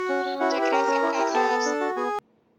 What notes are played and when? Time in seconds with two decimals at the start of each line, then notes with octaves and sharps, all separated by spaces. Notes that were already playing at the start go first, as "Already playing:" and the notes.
Already playing: F#4 F#5
0.09 C#4
0.25 C#4
0.40 E4 F#4 F#5
0.51 B4 B5
0.56 G4
0.62 B4 B5
0.72 C#4 A#4 A#5
0.88 C#4
1.03 E4
1.18 G4
1.34 B3 A4 A5
1.50 B3
1.66 D4
1.81 F#4
1.96 B3 G#4 G#5